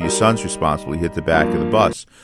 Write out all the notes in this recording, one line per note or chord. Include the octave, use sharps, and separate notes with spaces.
G3 D#4 A#4 D#5
G2 F3 A#3